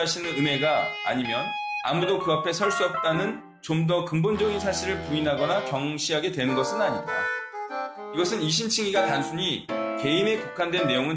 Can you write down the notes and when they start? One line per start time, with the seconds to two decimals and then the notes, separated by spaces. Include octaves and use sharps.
0.24 G#4
1.25 G#5
2.03 C#5
2.20 C#6
2.63 D#5 F5 C#6
2.94 E5 C6
3.13 F3 D4 G4
4.33 E2
5.37 G4 C5 D#5
6.47 A#3 D4
7.07 A4 B4
7.53 G#4
7.69 C4 D4 G5
7.97 G#3
8.95 A3 E4 A#4 G5
9.69 A3 C4 C#4 E4 F4
10.34 D4 B4
10.77 D4 C#5 E5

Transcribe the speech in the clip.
하시는 은혜가 아니면 아무도 그 앞에 설수 없다는 좀더 근본적인 사실을 부인하거나 경시하게 되는 것은 아니다. 이것은 이신칭의가 단순히 개인에 국한된 내용은